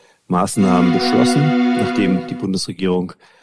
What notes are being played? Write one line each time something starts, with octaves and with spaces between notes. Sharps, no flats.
B3 F#4 F5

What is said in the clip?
Maßnahmen beschlossen, nachdem die Bundesregierung